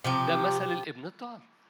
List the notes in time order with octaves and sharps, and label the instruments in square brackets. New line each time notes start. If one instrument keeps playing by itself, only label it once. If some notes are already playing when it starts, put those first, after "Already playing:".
[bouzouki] C3 F3 G4